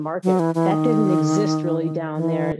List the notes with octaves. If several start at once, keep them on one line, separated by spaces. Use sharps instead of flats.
F#3
E3
E3
D#3
E3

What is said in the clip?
market, that didn't exist really down there.